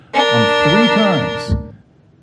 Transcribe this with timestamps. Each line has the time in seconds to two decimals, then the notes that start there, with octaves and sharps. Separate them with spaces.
0.14 D4 A#4